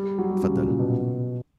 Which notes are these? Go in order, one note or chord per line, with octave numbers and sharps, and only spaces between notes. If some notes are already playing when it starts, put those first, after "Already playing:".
Already playing: G3
F#3
G3
C#3
A#2
A#2
B2